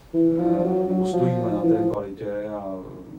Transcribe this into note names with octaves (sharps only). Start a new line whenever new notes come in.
E3
F3
F3
F#3
F#3
F3
E3
F3